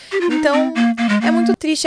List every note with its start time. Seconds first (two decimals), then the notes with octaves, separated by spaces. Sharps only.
0.12 G4
0.21 F4
0.30 D#4
0.52 C4
0.75 A#3
0.98 A#3
1.09 G#3
1.21 A#3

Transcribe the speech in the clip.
Então, é muito triste.